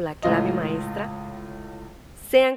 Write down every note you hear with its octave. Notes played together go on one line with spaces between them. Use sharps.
C#2 A2 F4 D#5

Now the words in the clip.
la clave maestra, sean